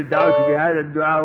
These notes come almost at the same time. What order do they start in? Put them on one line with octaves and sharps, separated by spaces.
D4 C#5 A4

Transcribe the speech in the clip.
دعوت بهذا الدعاء